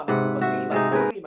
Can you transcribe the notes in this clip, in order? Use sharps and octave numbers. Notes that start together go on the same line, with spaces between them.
G#2 C3 B4 F#5
F#4 E5
C3 G#3 D#4
G#3 G#4 A#4 B4